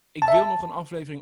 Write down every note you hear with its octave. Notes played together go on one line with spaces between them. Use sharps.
A5
E5
A5